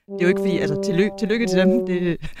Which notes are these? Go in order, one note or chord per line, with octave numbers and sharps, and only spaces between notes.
G3
F#3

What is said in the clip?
Det er jo ikke fordi, altså tillykke, tillykke til dem, det er